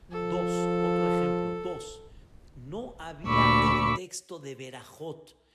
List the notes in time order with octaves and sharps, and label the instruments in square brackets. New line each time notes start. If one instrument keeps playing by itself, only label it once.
[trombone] F3 [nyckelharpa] A4
[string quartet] D2 A#2 B5 C#6 D6 E6